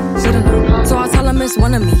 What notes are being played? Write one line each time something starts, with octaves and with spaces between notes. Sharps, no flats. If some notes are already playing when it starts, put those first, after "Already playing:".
Already playing: F#2 F#3 C4
G4
E2 D#3 A3 C4
F#4